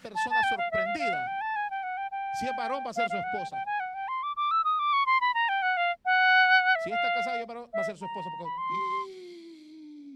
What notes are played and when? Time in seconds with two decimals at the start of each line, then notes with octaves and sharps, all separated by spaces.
0.15 A5
0.30 A5
0.43 G5
0.58 F5
0.71 E5
0.86 F5
0.99 F5
1.13 F#5
1.27 G5
1.41 A5
1.56 G#5
1.70 G5
1.83 F#5
1.97 G5
2.11 G5
2.96 F5
3.10 F5
3.24 F#5
3.38 G5
3.52 G5
3.66 G#5
3.80 F#5
3.94 G5
4.08 C6
4.23 D6
4.37 D6
4.51 E6
4.64 D#6
4.79 D6
4.93 C#6
5.06 C6
5.21 B5
5.34 A#5
5.49 G5
5.62 F#5
5.77 F5
6.05 F#5
6.75 E5
6.90 F5
7.73 E5
8.01 A#5
8.44 B5
8.58 C6